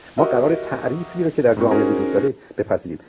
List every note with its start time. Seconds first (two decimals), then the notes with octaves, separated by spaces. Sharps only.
0.18 F#4 G4 A#4 D#5 E5
1.57 G#2 C4 C#6
1.71 C#4 D#4 F#4 G#4 A#4 C5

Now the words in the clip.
ما قرار تعریفی رو که در جامعه وجود داره بپذیریم.